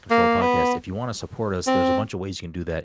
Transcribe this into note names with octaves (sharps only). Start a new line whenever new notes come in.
A#3
B3
C4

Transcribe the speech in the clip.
Control podcast. If you want to support us, there's a bunch of ways you can do that.